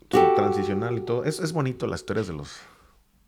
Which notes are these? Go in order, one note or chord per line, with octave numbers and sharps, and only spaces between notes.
F#4 G4 A4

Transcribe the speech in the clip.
transicional y todo. Es, es bonito las historias de los